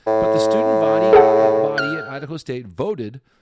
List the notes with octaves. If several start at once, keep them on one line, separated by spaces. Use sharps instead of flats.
A2
G#4 A4 F#5
F6